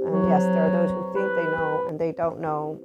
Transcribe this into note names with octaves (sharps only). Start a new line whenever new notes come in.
F#3
B4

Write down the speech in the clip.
And yes, there are those who think they know and they don't know.